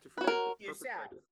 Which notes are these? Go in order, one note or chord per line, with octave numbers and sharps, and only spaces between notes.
F#4 A#4 B4 C#5